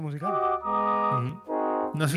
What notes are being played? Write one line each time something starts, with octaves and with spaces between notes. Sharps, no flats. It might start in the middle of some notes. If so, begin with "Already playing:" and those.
F#4 G4 D#5 F#5 D6
G#3 B3 A#5 D6 D#6
C4 D#4 F#4 G#4 A#4 C5